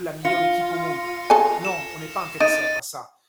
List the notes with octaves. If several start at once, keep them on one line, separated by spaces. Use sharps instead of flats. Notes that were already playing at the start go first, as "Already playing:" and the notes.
F4 A#6 C#7
A4 G#5
E7
D#4 A6 D7 D#7